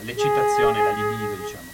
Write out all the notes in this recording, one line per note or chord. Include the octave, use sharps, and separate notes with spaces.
G#4